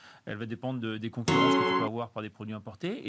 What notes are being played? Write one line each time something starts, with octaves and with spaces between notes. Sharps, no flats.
F#3 C#4 A4 C6